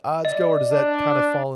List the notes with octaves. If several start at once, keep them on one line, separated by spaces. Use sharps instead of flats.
D5 D#5
D4